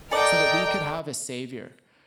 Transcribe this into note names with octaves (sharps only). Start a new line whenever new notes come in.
A4 A#4 D5 D#5 G5